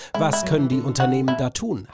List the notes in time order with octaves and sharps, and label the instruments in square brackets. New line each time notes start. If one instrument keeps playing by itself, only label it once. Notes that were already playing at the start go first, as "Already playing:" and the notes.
[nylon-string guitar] G#3 [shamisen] E4
[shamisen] E4
[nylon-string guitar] F#3
E3
D3
[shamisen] F#4
[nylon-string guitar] B2 [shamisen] E4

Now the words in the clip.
Was können die Unternehmen da tun?